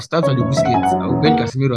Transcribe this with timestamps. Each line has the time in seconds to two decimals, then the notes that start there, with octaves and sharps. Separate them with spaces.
0.23 C#3 C#5
0.40 F#1
0.57 F#1 E5
0.65 F#5
0.74 F#2 G#5
0.83 F#5
0.91 F#3
1.08 E2
1.25 A#3 F#5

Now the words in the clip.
start with the Busquets. I'll bench Casemiro